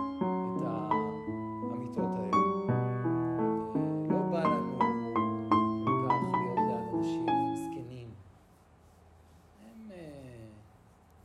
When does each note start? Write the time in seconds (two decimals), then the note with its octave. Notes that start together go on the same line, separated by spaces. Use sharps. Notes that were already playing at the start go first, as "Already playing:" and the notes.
Already playing: C#4 C6
0.21 F#3
0.56 D#3
0.91 A3 B5
1.27 A2
1.62 B3
1.98 F#3
2.33 G3 C#6
2.68 B2
3.04 E3
3.39 A3
3.75 D#3
4.10 F#3
4.45 A#3 C6
4.80 A#3 B5
5.16 A2 C6
5.51 A2 C6
5.87 C3 C#6
6.10 B5
6.22 F#3
6.34 B5
6.57 A3 A5
6.93 E3
7.28 C#4 G#5